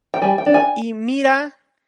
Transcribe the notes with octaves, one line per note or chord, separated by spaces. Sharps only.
G5
G3 G#5
G5
D4
G#5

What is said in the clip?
Y mira